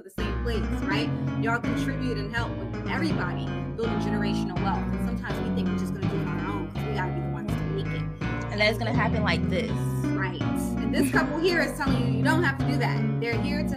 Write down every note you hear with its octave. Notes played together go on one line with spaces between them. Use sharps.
B1 A#2 F3
A3
A#3
B3
C#4
F1 F2 C#3 D4
C#4
G#1 G2 D3 C#4
A#1 G#2
G#3
G3
F#3
G1 F2 C#3 F3
F3
A1 A2 F3
B1 A#2 D#3
F#3
G3
G1 F#2 D3 F#3
F3
G#1 G2 D3 E3
D#3
D3
D#3
C#2 B2
G#1 G2 D3 D#3
D3
A#1 A#2 D3
F#1 E2 B2 D#3
D3
D3
G#3
A3
C2 B2
D4
B1 A#2 C#4
C#4
G1 G2 D3 C4
B3
F#1 F2 C3 A#3
C4
D2 C#3 B3
A3
B1 A#2 G#3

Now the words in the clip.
the same place, right? Y'all yeah. contribute and help with everybody building generational wealth. And sometimes we think we're just going to do it on our own because we got to be the mm-hmm. ones to make it. And that's going to happen like this. Right. And this couple here is telling you you don't have to do that. They're here to